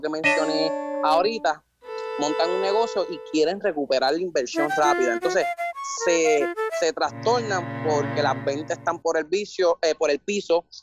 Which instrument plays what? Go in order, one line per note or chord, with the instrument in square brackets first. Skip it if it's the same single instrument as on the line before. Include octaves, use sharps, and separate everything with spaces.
[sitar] D4 [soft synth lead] C#5 [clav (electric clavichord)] D#5 E5
[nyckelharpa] A4 B4
[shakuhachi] E4
G5
F4
F#4
F5
F5
C#6
A#4
F5
F4
A4
E5
[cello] A#2 C#3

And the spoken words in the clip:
que mencioné ahorita, montan un negocio y quieren recuperar la inversión rápida. Entonces, se, se trastornan porque las ventas están por el vicio, eh, por el piso,